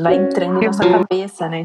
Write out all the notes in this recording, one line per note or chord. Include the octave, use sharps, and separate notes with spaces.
C#4 F#4
F3 F#3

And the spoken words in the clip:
Vai entrando na sua cabeça, né?